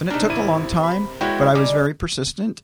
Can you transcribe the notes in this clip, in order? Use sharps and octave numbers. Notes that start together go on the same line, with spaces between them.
C3 D4 D#4 A#4
G#1 E4 D#7
B5
G#3 B3 E4 F#4 C#5 G5
G3 D#4 G#5 D6